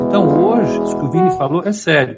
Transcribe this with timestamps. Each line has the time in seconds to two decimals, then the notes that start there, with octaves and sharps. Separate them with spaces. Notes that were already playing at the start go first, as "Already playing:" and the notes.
Already playing: E2 B2 G#3 B3
0.13 F4
1.14 F#4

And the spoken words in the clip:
Então, hoje, isso que o Vini falou é sério.